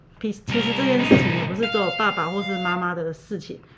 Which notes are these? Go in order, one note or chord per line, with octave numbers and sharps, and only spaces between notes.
C2 A#4
C2 D#4
F5